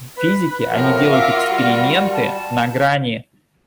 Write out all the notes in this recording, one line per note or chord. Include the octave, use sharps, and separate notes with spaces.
B4 B5
A2 C3 F3 F4 F#4 A#4
E5 F5 D6
G3
A5